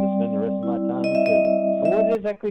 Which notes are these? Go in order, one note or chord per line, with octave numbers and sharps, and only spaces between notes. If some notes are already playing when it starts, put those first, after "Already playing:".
Already playing: G3 C4 D5
G3
E4
C4 D#5
E5
D#5
G3 D#5
G3 E5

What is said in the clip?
to spend the rest of my time in prison. And what exactly